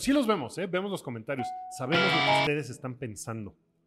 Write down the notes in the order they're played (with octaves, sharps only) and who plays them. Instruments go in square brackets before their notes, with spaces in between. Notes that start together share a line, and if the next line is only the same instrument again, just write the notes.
[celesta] F#5
[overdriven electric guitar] C#3 E4 [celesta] B4 F6
[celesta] F#5 D6
D#5 G#5 A#5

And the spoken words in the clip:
Sí los vemos, ¿eh? Vemos los comentarios. Sabemos lo que ustedes están pensando.